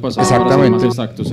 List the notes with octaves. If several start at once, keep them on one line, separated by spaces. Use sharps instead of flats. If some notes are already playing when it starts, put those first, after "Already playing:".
F#3 F#4
F#3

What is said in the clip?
pasado, para ser más Exactamente. exactos,